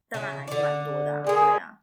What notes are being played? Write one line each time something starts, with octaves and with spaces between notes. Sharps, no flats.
C#3 E4
D3 D5
D3 A#3 G#4